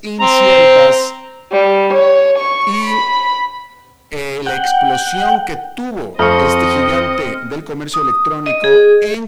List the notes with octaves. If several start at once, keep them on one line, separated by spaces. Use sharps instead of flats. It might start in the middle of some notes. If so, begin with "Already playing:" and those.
C4 C5 A#5
G3
C#5
C#6
B5
F#5 G5
F2 C4 D#5 C#6 D#6 F6 C#7
D#6
D#5
G#4